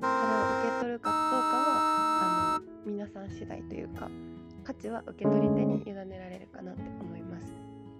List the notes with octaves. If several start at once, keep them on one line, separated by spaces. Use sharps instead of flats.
C4 A#4 C5
D#4 E6
D3 G#3 A3 C#4